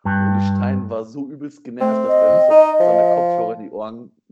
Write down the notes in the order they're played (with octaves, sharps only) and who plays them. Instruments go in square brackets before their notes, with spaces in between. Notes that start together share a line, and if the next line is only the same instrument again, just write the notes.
[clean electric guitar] G2
[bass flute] A3 [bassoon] C4
[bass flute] D#5
[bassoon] D#4
F3